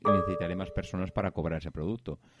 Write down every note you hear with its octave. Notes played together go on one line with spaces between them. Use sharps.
G#4 A4 D5